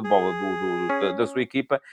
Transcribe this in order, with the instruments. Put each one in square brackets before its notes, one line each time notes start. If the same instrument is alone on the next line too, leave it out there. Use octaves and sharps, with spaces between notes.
[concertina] G#4
[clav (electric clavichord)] C#4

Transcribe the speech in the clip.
de bola do, do, da, da sua equipa,